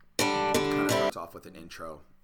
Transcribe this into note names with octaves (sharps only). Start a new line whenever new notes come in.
D3 G3 D4
D3 G3 D4
D3 G3 C4 E4